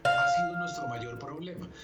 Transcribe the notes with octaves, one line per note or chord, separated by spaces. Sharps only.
F5